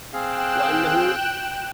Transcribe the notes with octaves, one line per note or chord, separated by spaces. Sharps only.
C4 G#4 F5 G5 F#6 E7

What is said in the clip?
وأنه